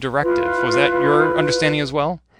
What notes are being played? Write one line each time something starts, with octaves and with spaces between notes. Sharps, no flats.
E4 F4 B4